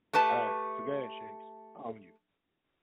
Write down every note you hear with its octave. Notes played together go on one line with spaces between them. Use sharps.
A3 G4 B4 A5